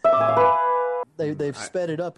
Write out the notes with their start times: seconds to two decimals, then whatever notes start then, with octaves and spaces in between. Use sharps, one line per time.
0.04 E5
0.12 D6
0.21 G#5
0.29 F5
0.37 B4